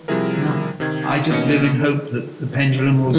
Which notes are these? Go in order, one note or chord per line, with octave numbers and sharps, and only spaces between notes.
C3 F3 G3 E4 G#4 A#4
C3 D#3 G#6
B2 A#3 C#4 D#5 C#7